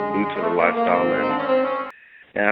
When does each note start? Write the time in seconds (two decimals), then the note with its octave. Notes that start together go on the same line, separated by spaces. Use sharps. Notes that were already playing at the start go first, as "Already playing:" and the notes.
Already playing: F#2 D3 G#3
0.34 G#3
0.41 A3
0.59 A#3
0.76 A#3
0.93 G#2 D#3 C4
1.20 D#4
1.29 D4
1.38 C#4
1.47 C4
1.64 C#4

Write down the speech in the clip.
new to the lifestyle. And yeah,